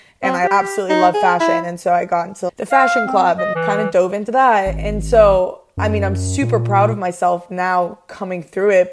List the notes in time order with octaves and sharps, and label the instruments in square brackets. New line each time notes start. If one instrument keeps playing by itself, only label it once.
[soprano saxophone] C4
G4
D#4
G#4
E4
[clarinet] F5
C4
D#5
E3
[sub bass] G#1
F#2
A#2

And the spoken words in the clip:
and I absolutely love fashion. And so I got into the fashion club and kind of dove into that. And so, I mean, I'm super proud of myself now coming through it.